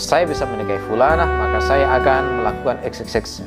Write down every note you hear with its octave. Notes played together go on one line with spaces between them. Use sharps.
G4
F#4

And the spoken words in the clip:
saya bisa menikahi fulanah maka saya akan melakukan XXX